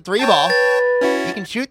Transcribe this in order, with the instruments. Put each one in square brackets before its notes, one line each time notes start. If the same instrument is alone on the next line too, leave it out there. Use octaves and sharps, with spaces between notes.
[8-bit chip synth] C#5 G5 A5
[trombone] B4 [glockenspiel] A6
[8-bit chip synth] C#4 E4 F#4